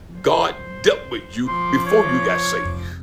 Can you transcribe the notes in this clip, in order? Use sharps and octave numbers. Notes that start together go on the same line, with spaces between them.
C5
F3 C6 D6
C#5